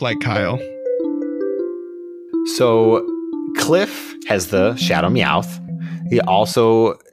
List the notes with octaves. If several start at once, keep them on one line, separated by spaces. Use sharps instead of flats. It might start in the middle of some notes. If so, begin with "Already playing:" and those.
D4
C5
C5
B4
E4
D4
B4
G4
F4
E4
F4
F4
E4
D4
D4
C4
F3
F3
F3
E3
F3